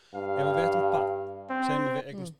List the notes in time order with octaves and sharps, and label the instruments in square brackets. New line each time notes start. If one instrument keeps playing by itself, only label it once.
[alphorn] G2 [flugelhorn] F5
[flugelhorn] C4